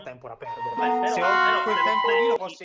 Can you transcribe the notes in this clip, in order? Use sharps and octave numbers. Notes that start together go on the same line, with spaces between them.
A#5
B3 A4 F#5
F#4 F5 C6
G5 B5 C6
A#4 G#5 A#5 B5